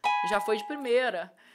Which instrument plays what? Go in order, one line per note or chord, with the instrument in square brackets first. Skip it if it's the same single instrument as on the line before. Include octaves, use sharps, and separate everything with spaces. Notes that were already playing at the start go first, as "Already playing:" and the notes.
[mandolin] G#5 B5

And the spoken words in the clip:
Já foi de primeira.